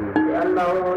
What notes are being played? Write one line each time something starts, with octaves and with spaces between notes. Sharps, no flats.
D#4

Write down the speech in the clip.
لأنه